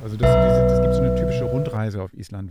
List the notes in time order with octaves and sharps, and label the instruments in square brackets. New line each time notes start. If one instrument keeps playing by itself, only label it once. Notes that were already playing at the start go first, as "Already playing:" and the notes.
[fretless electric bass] B1 [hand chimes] B4 E5